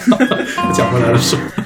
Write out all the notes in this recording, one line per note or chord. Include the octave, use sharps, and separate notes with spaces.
G#6
F#2 E3 F3 F4
C3 D#3